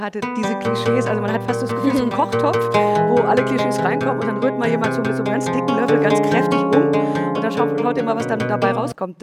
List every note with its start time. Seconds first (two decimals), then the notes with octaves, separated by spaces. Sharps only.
0.22 B3
0.43 G3
0.65 A#2
0.86 A#2
1.06 B3
1.28 G3
1.48 A#2
1.69 A#2
1.90 B3
2.11 G3
2.32 A#2
2.53 A#2
2.74 G#3
2.95 E3
3.17 C3
3.37 C3
3.58 G#3
3.78 E3
4.01 C3
4.21 C3
4.42 G#3
4.64 E3
4.84 C3
5.04 C3
5.26 G#3
5.46 F3
5.68 C#4
5.88 D3
6.10 G#3
6.31 F3
6.52 C#4
6.73 D3
6.93 G#3
7.15 F3
7.35 C#4
7.57 D3
7.78 A#3
7.99 F#3
8.20 B2
8.40 B2
8.62 A#3